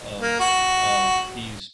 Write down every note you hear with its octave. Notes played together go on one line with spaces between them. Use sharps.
A#3
F#4